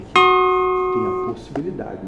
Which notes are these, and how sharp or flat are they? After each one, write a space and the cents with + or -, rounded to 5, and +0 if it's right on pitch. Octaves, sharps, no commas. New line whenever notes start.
F#4 +0 C6 +40 D#6 +0